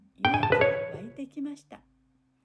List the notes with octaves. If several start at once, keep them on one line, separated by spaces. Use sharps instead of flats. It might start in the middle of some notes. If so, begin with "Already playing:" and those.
G5
G#5
A5
B4
C#5